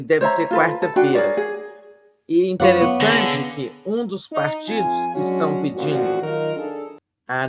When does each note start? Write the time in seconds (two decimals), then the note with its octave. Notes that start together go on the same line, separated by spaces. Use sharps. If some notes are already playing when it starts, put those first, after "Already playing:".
0.21 C5 C#5 E5 A#5
0.51 F4 A4 B4
0.82 A4
0.96 D4 F#4 G5
1.15 G#4 A#4 C#5 D5
1.37 G#4
2.60 F#2 F4 B4 C#5 F5 F#5 C#6 D6
2.81 B3
3.01 D3 G#4 A#6
4.32 D#4
4.68 F2 F4 G#5
5.15 F#3 G#3 C#4 D4 F#4
5.75 A1 F2 A#2 F#4
6.22 D#3 F#3 D#4 F4 A#4
6.57 D4 G#4 A4